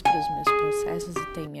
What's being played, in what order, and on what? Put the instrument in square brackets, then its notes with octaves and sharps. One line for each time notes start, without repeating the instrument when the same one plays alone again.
[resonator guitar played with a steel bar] G#5
G#4
G4